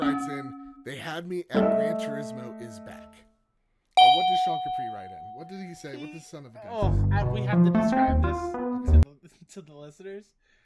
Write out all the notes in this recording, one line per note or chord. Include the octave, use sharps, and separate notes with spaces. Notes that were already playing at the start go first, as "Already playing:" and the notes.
C#4
G3 A3 A4 D#5 E5
F#5 G7
G1
B2
F3
A3
C4
D#1
F4
B3
D#2